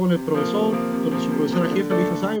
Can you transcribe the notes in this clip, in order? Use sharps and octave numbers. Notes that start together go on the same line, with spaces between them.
C3
F3 A#3
C3
F3 A#3
C3
F3 A#3
C3
F3 A#3
D3
A3 D4 A4 D5
D3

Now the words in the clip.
con el profesor, con su profesora jefa, le dijo, ¿sabe,